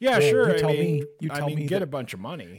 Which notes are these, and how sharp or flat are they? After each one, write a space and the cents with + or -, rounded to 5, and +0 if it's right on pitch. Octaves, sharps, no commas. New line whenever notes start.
A4 -5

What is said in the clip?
Yeah, Man, sure. You tell I mean, me. You I tell mean, me get that, a bunch of money.